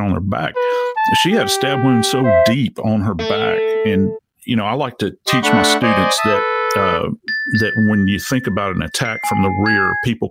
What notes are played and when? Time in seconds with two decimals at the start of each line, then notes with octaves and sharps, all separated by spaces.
0.56 B4
0.97 A5
1.31 G4
2.24 C5 E5
3.19 A3
5.28 G4 D#5 G5 C6
5.43 A3 D4 F#5 B5 C#6
5.82 C5 D5 D#5 G#5
6.18 E5 A5 D#6
6.33 A4 B4
7.28 A6
7.55 A6
9.05 C7
9.24 G#5
9.66 G#6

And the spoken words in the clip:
on her back. She had a stab wound so deep on her back. And, you know, I like to teach my students that uh, that when you think about an attack from the rear, people